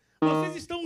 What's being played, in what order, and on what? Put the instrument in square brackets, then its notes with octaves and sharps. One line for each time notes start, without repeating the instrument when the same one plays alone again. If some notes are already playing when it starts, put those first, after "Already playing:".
[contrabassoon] D#3